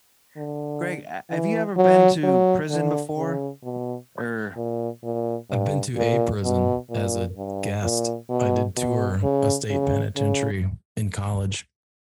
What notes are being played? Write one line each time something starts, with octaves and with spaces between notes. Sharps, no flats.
D3
E3
F#3
F#3
D3
C#3
B2
A#2
A#2
G2
A#2
B2
A#2
G2
A#2
B2
B2
C#3
C#3
C#3